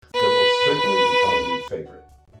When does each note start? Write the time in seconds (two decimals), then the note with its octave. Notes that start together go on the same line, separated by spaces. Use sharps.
0.14 B4
0.79 B4